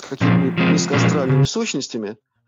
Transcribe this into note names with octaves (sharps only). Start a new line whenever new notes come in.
A#2 F3 C4
F3 G#3 C4
A#2 F3 G#3 C#4 F4
C#3